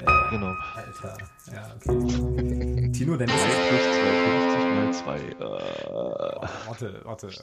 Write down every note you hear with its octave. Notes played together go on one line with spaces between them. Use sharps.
D#6 D#7
C#2 B2
C4 A4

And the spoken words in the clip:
genau. Alter, ja, okay. Tino, dein 3 bestes plus 2,50 mal 2. Äh, warte, warte.